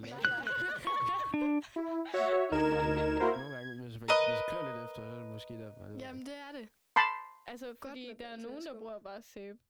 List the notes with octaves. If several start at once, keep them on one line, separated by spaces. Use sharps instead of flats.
F#6
F#6
C#6
D4
E4
F#4 C#5 E5
D2 D#4 A#4 G#6 E7
A#3 E4 F#4 A#4 C5
G#6
A#4 B4 D#5
A5 B5 C6